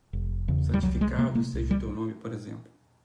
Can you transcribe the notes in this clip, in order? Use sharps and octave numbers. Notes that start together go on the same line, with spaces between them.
F1
E2 C#3
G3
C2 F#3
G#3
C3 A#3
A#3
C2
G3